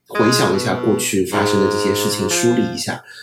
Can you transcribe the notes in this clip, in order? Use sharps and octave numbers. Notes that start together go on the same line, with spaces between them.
G#3
B2
G#2
F3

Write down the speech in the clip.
回想一下过去发生的这些事情，梳理一下。